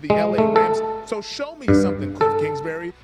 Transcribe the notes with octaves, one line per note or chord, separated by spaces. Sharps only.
G#3
A3
A4
G2
A4